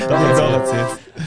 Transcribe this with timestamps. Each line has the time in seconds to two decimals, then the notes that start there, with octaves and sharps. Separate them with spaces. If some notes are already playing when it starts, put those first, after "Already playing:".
Already playing: C3
0.10 C4 E4 G4 C5
0.37 F#3
0.66 C4 E4 G4 C5